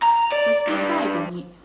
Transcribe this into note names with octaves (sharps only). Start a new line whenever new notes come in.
A#5
D5
G2